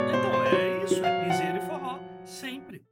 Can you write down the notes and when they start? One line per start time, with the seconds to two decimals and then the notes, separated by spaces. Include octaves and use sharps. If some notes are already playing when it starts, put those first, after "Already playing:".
Already playing: G#2 B2 C#5 D5
0.13 B2 C5
0.33 C5
0.46 C5
0.52 F#3 C#5
0.91 F#3
1.04 F5
1.30 F3 F#5